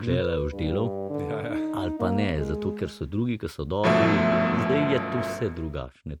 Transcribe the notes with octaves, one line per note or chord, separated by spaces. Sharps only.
B4
G2
D3
D#4
A#3
G#3
G1 F#2 B2 F3 A3 E5